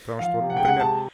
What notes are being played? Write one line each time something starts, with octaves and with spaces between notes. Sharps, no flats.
F3 F5
C3
F#5
G5
G#3
F#5
C3 A5